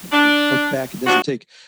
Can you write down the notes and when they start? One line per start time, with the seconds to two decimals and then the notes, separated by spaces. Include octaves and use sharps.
0.13 D4
1.06 C3 F3 D4 F#4